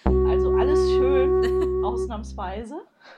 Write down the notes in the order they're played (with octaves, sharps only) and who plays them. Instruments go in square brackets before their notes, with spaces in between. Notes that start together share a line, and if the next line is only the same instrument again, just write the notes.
[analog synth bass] C2 [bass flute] F#4